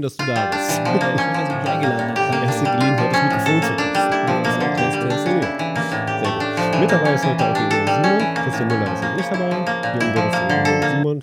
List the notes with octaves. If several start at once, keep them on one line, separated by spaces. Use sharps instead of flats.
F4
G3
D4
E3
F3
A#3
C#4
F3
A2
G3
A#3
A2
G4
A#3
D4
G3
F4
F3
C#4
A2
A4
A#3
D4
G3
E4
F3
A#3
D3
G4
G3
D4
C#3
E4
E3
A#3
A2
G4
A3
D4
F3
E3
A#3
C#4
E3
G3
D4
A4
G3
C#4
E3
A#3
A2
C#4
F3
A#3
C#3
E4
F3
A#3
A#2
E4
F3
A#3
D3
A4
A#3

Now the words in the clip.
dass du da bist. Hi, schön, dass ihr mich eingeladen habt. Danke. Erste Gelegenheit, das Mikrofon zu testen. Hallo, hallo, auch alles Test, Test. Funktioniert. Sehr gut. Mit dabei ist heute auch eben der Simon. Christian Müller ist eben nicht dabei. Führen Genau. wir das eben hier mit Simon.